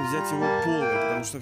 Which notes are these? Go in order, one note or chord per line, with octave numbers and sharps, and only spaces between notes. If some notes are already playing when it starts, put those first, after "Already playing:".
Already playing: F4 A#5
G3
A#3 A5
A#3
G5
E4